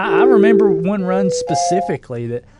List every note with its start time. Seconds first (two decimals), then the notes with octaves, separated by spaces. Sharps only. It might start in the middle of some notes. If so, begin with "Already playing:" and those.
0.03 E4 G4 A4
0.99 B4
1.47 C5 C#5 F5 G#5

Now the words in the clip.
I, I remember one run specifically that